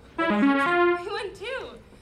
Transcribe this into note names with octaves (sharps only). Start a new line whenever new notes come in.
E4
G#3
C#4
C#4
F4